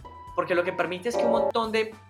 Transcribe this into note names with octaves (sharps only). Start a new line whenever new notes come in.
B5
A#5
F3 G3 G#3 C#4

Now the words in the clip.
porque lo que permite es que un montón de